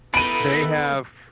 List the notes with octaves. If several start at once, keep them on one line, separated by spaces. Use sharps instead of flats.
G3 B3 D#4 E4 A4 B5 D7 D#7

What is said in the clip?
They have